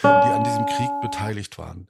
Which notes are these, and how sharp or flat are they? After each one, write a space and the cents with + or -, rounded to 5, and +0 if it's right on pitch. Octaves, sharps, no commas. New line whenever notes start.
C#4 +45